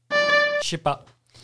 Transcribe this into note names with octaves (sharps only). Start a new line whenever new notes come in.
D5